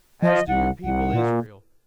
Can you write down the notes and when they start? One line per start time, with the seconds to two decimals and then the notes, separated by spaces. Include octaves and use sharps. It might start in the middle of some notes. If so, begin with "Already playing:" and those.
0.22 F3 D#5
0.48 C2 F#5
0.84 C2 F#5
1.13 A#2